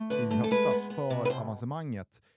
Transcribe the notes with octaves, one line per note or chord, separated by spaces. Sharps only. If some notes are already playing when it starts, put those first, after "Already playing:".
Already playing: A3
D3 B4
A3
A4
G#3 B4
B3
B3
C3
B4
B2 C5